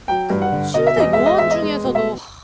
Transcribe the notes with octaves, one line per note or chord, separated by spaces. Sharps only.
F#3 G5
G2
F#5
D3
B2 D#5
E5
E2 D#5
E5
G#3
D#5
E2 E5
D#5
G#3
B2
E5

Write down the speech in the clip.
그 쉴드 요원 중에서도